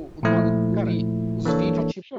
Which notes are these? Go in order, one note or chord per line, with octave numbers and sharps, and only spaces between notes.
A#2 F3 A3 E4
E3 A#3 D4 A4 C#5